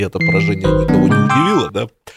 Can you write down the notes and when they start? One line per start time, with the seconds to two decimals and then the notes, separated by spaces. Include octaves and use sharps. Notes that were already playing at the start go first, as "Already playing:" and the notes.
0.20 E3 C7
0.64 G#1 D#3 B4 C5
0.88 D#3 F#3 B3 D4
1.09 A2 C#3 G#3 D6 G6
1.30 G5 C6 D6 E6 G6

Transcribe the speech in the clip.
это поражение никого не удивило, да,